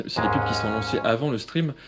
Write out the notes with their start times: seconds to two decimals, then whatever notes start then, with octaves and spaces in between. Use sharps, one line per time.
0.16 D#2 G#2 G#3 C#4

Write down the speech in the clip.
les, pubs qui sont lancées avant le stream.